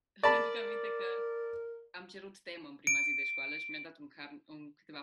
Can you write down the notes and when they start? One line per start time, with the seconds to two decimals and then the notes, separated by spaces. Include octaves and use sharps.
0.23 A#4 D5 A5 B5
2.87 D7